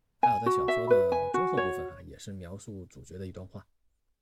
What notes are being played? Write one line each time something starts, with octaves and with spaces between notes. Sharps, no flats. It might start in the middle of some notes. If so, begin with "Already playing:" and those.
G#5
F#4
E5
B4
G#5
F#4
C#5